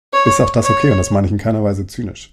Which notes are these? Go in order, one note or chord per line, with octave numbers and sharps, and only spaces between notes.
C#5
C#5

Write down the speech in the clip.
ist auch das okay. Und das meine ich in keiner Weise zynisch.